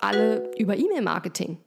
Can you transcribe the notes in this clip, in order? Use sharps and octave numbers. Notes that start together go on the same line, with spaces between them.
F#4 B4 F#5